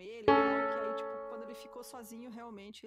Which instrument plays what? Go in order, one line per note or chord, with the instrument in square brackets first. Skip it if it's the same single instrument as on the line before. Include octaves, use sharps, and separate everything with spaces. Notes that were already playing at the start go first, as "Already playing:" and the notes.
[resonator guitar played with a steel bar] C#4 [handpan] A4